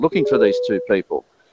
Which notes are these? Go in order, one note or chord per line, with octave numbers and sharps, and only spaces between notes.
G4
G#4
D5
G#4
B4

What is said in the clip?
looking for these two people.